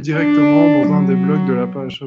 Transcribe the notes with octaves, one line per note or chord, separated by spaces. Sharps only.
D4
F#3